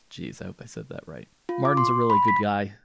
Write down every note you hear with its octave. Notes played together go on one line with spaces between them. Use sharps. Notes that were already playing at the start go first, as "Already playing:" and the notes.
F4
D6
C6
B5
B6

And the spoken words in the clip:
Jeez, I hope I said that right. Martin's a really good guy.